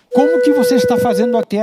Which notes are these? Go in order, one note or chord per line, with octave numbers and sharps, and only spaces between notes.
B4